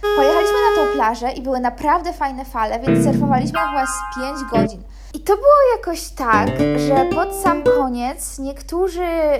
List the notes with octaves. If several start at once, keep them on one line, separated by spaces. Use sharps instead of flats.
G#4
C3 E3 G3 A3 A#3 E4
G#5 C6 D#6 F6 G6
B2 D3 F#3 G#3 D4
G2
C3
D3
F4
G4
D4
B4